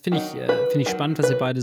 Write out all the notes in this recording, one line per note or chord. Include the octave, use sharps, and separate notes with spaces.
D#3 F#3 D#4
B4
D#3 F#3
B4